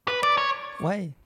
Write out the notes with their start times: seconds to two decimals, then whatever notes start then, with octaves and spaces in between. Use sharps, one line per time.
0.08 B4
0.23 D5
0.38 C#5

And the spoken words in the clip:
Oui.